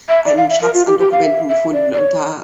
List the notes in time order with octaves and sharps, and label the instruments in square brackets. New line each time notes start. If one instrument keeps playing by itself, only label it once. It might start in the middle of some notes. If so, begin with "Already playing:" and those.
[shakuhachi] E5
D5
F5
E5
A#4
F4
G4
G4
F5
E5
E5
D5
D5
C#5